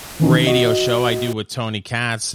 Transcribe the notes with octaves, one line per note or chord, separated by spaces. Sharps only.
D#3 E3 C#4 D#4
F#4 D#5